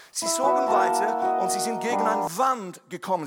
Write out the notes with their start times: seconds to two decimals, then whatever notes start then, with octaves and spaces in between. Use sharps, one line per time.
0.22 E4 E5
0.43 B3 F#4 E5
0.67 A#3 F#4 A5 A#5
1.22 F#4 D#5
1.89 G3 D4 A#4 F#5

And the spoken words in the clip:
Sie zogen weiter und sie sind gegen eine Wand gekommen.